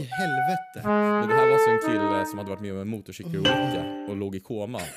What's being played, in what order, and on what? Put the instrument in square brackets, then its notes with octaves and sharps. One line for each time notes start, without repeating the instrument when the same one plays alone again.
[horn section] F#5
G#3
A4
D#4
[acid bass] D4 [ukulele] G4 C5 [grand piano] F#7